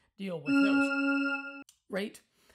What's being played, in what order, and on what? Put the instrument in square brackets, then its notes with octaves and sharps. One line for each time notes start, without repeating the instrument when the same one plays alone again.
[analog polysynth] C#4 F6 E7